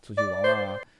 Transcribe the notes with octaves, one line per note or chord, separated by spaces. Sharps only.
D5
C5